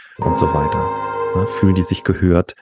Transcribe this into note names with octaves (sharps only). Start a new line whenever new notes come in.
G#1 C#2 C4 A#4 C5 A#5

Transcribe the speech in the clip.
und so weiter. Fühlen die sich gehört?